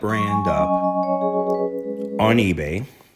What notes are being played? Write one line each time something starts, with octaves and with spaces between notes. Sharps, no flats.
F#3 C#6
G#5
F#3
D#5
C#4
G#5
F#3 D#5
C#5
C#4
G#4
F#4
B4
G#4
C#4 B4
G#3
G#3
B4